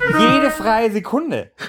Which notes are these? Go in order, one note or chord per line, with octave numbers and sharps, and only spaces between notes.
B4
A#4
D#4